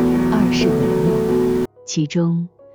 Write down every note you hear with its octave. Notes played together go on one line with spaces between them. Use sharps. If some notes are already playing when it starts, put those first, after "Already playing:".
Already playing: E2 B2 F#3 A3
F#3
B2
A3
F#3
A3
B2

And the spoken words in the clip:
二是伪谬。其中，